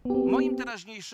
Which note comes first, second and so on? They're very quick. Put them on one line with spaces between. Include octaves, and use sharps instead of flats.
B3 G4 C4